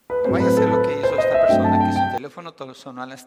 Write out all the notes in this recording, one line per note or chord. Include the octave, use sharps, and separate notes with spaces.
B4
A2 F#3 A3 C4 C5
B4
A4
B4
C5
D#5
E5
G2 F#3 A3 C4 G5
A5
G5
G5